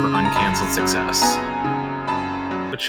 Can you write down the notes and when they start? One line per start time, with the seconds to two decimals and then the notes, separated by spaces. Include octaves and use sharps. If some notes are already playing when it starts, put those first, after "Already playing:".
Already playing: C#3 A#5 C6
0.15 A5
0.25 A#5
0.36 F#2 A5 B5
0.79 F#3
1.22 B3 G#5 A#5
1.64 C#3
2.07 F#2 A5 B5
2.51 F#3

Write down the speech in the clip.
per uncancelled success. Which